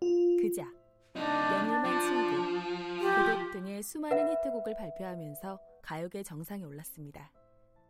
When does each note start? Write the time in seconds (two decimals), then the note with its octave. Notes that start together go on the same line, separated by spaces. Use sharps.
0.02 F4
1.16 F2 D4 D#4
1.85 F3
3.00 G4
4.11 B4 E5 F#5